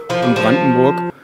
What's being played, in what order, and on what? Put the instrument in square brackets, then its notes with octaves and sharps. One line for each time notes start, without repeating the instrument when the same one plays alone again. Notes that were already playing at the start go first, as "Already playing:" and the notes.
Already playing: [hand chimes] A#4
[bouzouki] F3 [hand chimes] F5
[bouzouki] G3
[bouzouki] F3 [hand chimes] G4
[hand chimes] A5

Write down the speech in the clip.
und Brandenburg